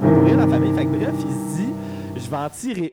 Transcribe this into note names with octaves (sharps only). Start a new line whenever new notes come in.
G2 C3 D#3 E3